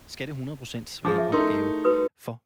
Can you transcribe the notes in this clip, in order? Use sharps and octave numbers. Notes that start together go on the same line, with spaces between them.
F3 G#4 G#5 D6
E5
A3 D#4 E4 A#4 C6
F#4 B4 D#6